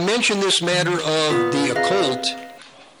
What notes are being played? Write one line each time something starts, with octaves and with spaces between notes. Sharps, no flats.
D#3
A#2 B3 F4
C4 G#4 B4 D#5 F5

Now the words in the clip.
mention this matter of the occult